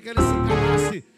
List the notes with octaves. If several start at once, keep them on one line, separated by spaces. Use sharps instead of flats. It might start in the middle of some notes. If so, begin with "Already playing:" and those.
D1 D2 A#2 F3 C4 E6
D3 G#4 A4